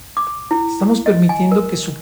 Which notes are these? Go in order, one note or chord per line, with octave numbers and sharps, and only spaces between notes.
D6
E4
D#5
G#5
A#4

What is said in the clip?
¿Estamos permitiendo que su